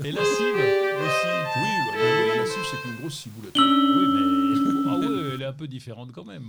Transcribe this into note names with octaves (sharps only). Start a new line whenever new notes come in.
G#4 C5
G4 D5
C5 D#5
A5
E4 A4
C5
C#4 D4 E6 F#7 G7